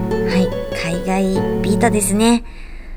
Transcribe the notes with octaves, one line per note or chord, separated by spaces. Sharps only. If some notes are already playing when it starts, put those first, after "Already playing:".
Already playing: A2 F#3 A3
A4
B4
C#5
C#5
B4
A2 F#3 A3 A4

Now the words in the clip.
はい、海外ビータですね。